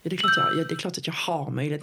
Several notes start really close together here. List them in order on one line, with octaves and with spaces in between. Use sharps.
F#7 E6 G6